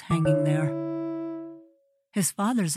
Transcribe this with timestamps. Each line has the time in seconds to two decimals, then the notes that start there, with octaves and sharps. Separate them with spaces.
0.11 D#3 D6
0.25 D3 E4 C#5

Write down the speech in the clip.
hanging there. His father's